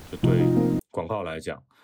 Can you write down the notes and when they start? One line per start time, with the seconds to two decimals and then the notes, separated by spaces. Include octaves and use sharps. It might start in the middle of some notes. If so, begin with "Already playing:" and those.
0.23 C3 F3 A3 D#4 F4
0.40 D#4 F4
0.56 A#3 C4